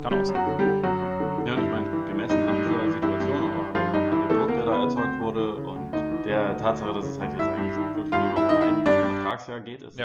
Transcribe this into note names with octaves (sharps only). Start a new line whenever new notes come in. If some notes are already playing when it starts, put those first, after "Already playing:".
Already playing: D3
F#2 G3 G4
F#2
F#3 F#4
D3
G3 G4
D3
F#2 F#3 F#4
F#2
D3
D3
G2 E4
G2
E3
E3
G2 D#4
G2
E3
E3
G2 E4
G2
E3
E3
G2 F3 F4
G2 D#4
E3 E4
E3 A3 A4
D2 A#3 A#4
E3
B3 B4
C#3
C4 C5
D2
D2
E3
C#3
D2
D2 D#4 D#5
E3
C#3
D2
D2
E3
C#3
D2
G2 E4 E5
G2
D#3
D#3
G2 F4 F5
G2
E4 E5
D#3 D#5
E4 E5
D#3
G2 D4 D5
G2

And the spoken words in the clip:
Kann auch sein. Ja, und ich meine, gemessen an dieser Situation und auch an dem, an dem Druck, der da erzeugt wurde und der Tatsache, dass es halt jetzt eigentlich wirklich nur noch um ein Vertragsjahr geht, ist, ja.